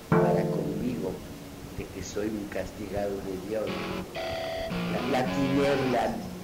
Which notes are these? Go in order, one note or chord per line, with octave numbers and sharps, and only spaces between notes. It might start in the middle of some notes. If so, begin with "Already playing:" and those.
D#3 F3 A3 D#4
F#3 E4 G#4
D#5 E5 F#5
F3 A#4
B3 C4 F4 G#4 A4
F#3 C#4 C#5
G#3 A3 C#4 A#4 C5 G5